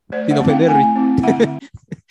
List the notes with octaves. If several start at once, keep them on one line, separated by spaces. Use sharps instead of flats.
A3 C5 D5
E5 F#5
C4 E4
F5 G5
A3 F#5 G#5
C4 E4
D3 E5 F#5